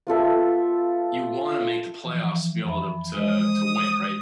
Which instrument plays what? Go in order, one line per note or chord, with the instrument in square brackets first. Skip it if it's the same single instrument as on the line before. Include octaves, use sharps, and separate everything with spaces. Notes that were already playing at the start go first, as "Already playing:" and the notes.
[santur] B3 F4 A4 E5
[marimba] E3 F3
F2 E5 B5
[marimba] G#3 C5 D#5 [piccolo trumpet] D#6